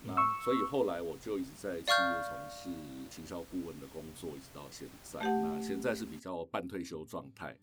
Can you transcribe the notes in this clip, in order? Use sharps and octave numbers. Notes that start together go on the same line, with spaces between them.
C#6 E6
D5 F5 C#6 F6 G6
A3 G4 F#5